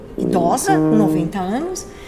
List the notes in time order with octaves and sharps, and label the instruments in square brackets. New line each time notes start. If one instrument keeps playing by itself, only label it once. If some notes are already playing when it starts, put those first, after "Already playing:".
[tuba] B1
D#3